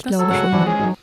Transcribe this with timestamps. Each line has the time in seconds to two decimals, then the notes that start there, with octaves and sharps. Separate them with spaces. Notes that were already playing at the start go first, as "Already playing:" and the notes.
0.19 F#3 A4
0.31 C#3 G#3 C#4 F#4
0.52 E3 F3 D4 E4
0.66 G#3 C#4 G#4
0.79 F#3 D#4 F#4